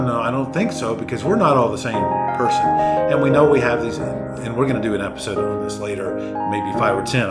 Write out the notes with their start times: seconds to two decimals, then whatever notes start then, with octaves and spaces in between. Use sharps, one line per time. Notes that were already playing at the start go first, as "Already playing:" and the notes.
Already playing: F2 D#3 C4 D#5
0.56 F2 D#3 C4
1.24 F2 C3 G#3 D#4 D#5
1.94 F2 C3 G#3 D#4 A#5
2.11 G#5
2.28 F5
2.45 G#5
2.62 F1 D#2 D#3 G#5
2.79 D#5
2.97 C5
3.14 A#4
3.30 F1 D#2 D#3 A#4
4.00 C2 C3 G#3
4.68 C2 C3 G#3
5.36 G#2 G#3 C4 D#4 G#4
6.05 G#2 G#3 C4 D#4 A#4
6.35 G#5
6.40 A#5
6.74 C2 A#2 F3 G#5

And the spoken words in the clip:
no, I don't think so because we're not all the same person, and we know we have these, and we're going to do an episode on this later, maybe five or ten,